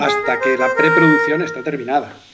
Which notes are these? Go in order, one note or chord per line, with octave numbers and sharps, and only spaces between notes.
G#4
A#4
C5
C5
A#4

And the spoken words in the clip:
hasta que la preproducción está terminada.